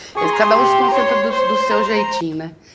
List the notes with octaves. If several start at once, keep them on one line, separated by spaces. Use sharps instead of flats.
G#4 C#6
C6
A#5
C6
G4
A#5
C#5 C6
C6
C5 C6
A#5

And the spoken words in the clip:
eles, cada um se concentra do, do seu jeitinho, né?